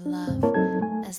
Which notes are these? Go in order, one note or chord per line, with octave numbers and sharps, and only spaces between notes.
D4
E2 G#2 C#3 C4
A#3 C4 E4 A#4 C#5 A5
F#3 C4 D#4 A4 A5 G#6
A3 G#5